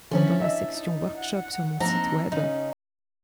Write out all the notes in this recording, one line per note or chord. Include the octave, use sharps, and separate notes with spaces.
D3 D#3 F3 C#4 D4 E4 B4
D#5 E5
D#4
F#5
F3 A#3 C4 D4 D#4 A4 A#5
C#3 C#4 D#4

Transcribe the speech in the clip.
dans la section workshop sur mon site web.